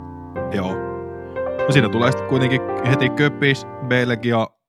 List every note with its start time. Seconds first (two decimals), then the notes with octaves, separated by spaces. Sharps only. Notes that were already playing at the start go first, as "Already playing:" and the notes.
Already playing: F2 D3
0.35 F2 C3 G3 G4 C5
0.68 F4 A#4
1.36 C5
1.46 D5
1.58 G4 C5
1.69 G2 G3
2.02 A#4 D5
2.35 F4 A#4
2.68 G4
2.78 F4
2.87 D4 G4
3.01 A#2 G3